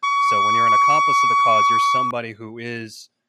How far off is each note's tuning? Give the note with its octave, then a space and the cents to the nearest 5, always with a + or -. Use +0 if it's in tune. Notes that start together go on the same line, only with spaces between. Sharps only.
C#6 +30